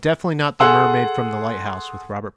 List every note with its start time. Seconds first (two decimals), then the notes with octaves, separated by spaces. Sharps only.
0.60 G#4 A4 F#5 C6 E6